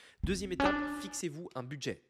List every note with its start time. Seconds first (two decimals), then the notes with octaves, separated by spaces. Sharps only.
0.24 C4
0.60 C#4
0.65 D4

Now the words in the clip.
Deuxième étape, fixez-vous un budget.